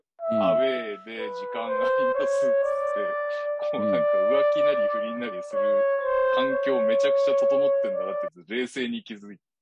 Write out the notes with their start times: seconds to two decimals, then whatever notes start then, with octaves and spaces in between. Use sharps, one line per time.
0.21 E5
1.18 B4
1.66 C5
2.15 C#5
2.63 D5
3.60 D5
5.53 C#5
6.01 C5
6.50 C#5
7.94 D5